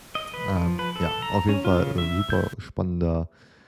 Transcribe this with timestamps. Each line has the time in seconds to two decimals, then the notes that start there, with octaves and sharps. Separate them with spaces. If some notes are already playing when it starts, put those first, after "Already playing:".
0.15 D#5
0.34 B4
0.56 F3
0.79 B4
0.96 A4
1.22 A#5
1.49 C#4
1.65 F4
1.80 C#3
1.98 E5
2.30 G6